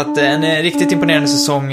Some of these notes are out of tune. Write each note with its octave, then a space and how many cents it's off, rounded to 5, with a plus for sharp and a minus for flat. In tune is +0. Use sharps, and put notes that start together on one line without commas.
D4 +25
D4 -30